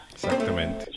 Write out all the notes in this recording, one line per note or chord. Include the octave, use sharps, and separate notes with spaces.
G3
C4
A3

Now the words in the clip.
Exactamente.